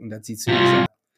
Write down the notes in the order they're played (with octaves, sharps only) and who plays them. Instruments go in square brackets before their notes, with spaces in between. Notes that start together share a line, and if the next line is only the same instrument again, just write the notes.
[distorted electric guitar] C3 G3 [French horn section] F4